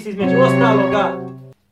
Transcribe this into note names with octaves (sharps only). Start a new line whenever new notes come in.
C3 F#3 C4 C#5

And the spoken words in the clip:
su između ostaloga